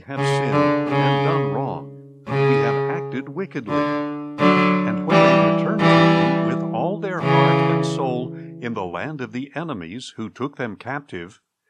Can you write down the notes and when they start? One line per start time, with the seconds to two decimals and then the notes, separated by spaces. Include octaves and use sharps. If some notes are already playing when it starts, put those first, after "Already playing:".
0.17 C#3
0.52 D3
0.87 C#3
2.28 C#3
3.69 D3
4.39 D3 F#3
5.10 E3 G3
5.80 E3 G3
7.21 C#3 E3